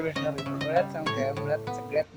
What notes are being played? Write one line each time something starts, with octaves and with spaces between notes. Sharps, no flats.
C#3 D#5
E5
C#3
D#5
G3
A2 C#5
A2
B3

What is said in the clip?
भेटणार आहे? मुळात सांग काय मुळात सगळ्यात